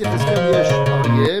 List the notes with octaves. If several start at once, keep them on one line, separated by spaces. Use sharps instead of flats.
G#2
A#2
C#3
D#3
F3
D#3
C#3
C#3
A#2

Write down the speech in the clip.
יחזקאל יש אריה